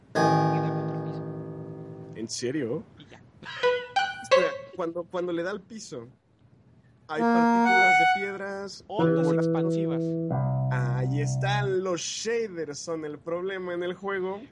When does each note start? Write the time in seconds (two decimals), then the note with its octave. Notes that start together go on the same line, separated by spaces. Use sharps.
0.15 A1 D#3 G#5
3.63 B4
3.96 G5 F#6
4.31 C5 C#5 B6
7.19 A#3
7.65 F#5
8.99 E3
10.31 C2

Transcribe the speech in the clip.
y da contra el piso. ¿En serio? Y ya. Espera, cuando, cuando le da al piso, hay partículas de piedras. Ondas expansivas. Ahí están, los shaders son el problema en el juego.